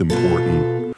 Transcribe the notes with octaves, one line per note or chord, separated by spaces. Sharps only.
B2 F4 A4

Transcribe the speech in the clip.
important